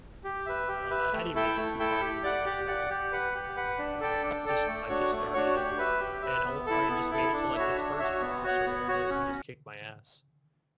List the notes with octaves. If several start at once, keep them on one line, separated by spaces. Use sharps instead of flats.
G4
B4 E5
G4
B4 E5
A3
E4 A4 E5 G5
A3
E4 A4 E5 G5
G4
D5 F#5
G4
D5 F#5
G4
B4 F#5
G4
B4 F#5
D4
A4 D5 G5
D4
A4 D5 G5
A3
D4 F#4 C#5
A3
D4 F#4 C#5
G4
B4 E5
G4
B4 E5
B3
E4 A4
B3
E4 A4
D4
F#4 C#5 E5
D4
F#4 C#5 E5
B3
F#4 C#5 F#5
B3
F#4 C#5 F#5
C#4